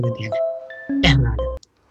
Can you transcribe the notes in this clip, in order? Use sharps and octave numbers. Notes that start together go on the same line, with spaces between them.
C5
E5
A6
C#4
B1
C5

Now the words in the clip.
que tiene, es rara.